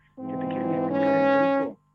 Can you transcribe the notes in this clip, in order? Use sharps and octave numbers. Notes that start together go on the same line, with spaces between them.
G#2 E3 C4
C#4